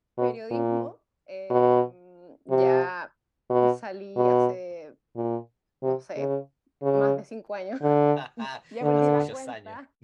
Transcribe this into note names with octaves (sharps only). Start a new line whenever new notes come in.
B2
A#2
B2
C3
B2
B2
A#2
C3
C#3
C#3
D3
D3